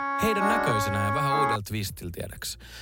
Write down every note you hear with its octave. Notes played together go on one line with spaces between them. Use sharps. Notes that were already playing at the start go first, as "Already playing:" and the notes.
Already playing: C#4 C#5
G#3 D4 F#4
A3 E4 G#4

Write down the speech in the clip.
heidän näköisenään ja vähän uudella twistillä tiedäks.